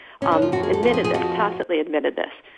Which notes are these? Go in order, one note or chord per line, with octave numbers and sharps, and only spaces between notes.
F#2 C#3 F3 C#4
D4
F4
F#2 F3 F#4
G#4
A4
F2 F3 B4
G#4
G#4
F2 F3 F#4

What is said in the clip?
um, admitted this, tacitly admitted this